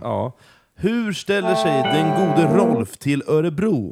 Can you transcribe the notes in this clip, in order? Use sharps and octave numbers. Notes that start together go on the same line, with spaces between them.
A3 G5
A2 G3 F#5
A#3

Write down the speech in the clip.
ja. Hur ställer sig den gode Rolf till Örebro?